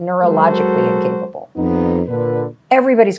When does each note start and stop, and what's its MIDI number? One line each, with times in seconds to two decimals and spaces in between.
0.22 1.27 54
0.22 1.27 56
0.22 1.27 66
0.22 1.27 69
0.22 1.27 70
0.22 1.27 72
1.57 2.01 41
1.57 2.01 59
1.57 2.01 63
2.07 2.45 46
2.07 2.45 50
2.07 2.45 71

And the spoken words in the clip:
neurologically incapable. Everybody's